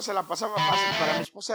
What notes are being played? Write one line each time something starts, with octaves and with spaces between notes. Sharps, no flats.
D#3 B5
G3
F3 A3
D5